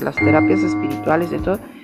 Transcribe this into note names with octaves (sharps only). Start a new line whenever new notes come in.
G#2 C7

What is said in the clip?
las terapias espirituales de todo,